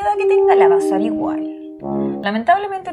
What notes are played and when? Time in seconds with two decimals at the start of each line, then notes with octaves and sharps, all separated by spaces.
0.17 G4
0.81 D#4
1.82 C#2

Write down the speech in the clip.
edad que tenga, la va a usar igual. Lamentablemente